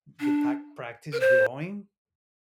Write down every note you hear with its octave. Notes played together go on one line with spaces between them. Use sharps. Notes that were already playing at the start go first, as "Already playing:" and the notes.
D4
A#4
C5